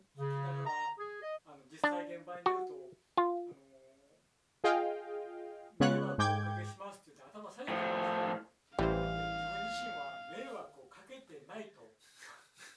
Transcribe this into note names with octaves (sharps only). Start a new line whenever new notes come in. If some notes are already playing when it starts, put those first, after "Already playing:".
C#3
A#5
G#4
D#5
D4
F#4
F4
F4 G#4 D#5 F5 G5
C#3 G#3 B3 F4 C#5 F#6
G#2 G#3 G5 D6 G6 G#6
A2 F3
A1 E3 G3 C5 F5